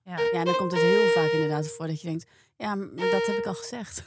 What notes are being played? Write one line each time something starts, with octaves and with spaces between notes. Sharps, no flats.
A#4
C5
A#4
A#4